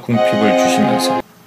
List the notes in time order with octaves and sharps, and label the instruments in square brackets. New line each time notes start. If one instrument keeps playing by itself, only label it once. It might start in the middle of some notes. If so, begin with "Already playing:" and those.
[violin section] C4 F4 G#4 D#5 F#5